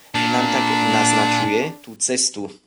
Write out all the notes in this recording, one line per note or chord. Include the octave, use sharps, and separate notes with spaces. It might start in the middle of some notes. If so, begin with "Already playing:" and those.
A#2 D4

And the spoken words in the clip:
nám tak naznačuje tú cestu,